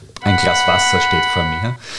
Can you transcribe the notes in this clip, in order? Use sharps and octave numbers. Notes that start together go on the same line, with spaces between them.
F#5 B5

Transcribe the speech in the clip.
ein Glas Wasser steht vor mir.